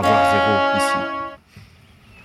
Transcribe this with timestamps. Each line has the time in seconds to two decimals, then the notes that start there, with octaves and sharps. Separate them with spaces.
0.03 C#4 E4 D#5 F5